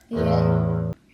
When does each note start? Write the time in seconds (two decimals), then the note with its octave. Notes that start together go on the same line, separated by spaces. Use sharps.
0.13 E2 A2